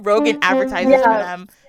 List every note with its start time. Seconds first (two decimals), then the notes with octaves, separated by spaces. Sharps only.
0.18 D4
0.51 C4
0.83 C4